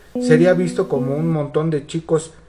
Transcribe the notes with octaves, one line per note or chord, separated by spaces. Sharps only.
B3
B3